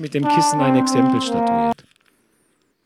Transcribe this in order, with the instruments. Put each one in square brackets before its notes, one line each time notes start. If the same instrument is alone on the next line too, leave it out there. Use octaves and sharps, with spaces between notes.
[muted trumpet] D4
C4
C4
A#3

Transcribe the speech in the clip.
mit dem Kissen ein Exempel statuiert.